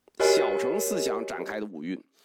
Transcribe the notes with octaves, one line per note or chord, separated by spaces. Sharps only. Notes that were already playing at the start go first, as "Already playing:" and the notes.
F#4 G4 A#4 C#5 D#5 G#5